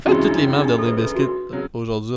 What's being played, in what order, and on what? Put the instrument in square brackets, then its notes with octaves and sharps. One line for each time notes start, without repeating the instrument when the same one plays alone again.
[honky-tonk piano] G#1 F#2 C#3 E3 G#3 [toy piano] F#4
[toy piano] D4
C#4
D4
A4
B4
A4
F#4
[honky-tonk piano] C#3 F#3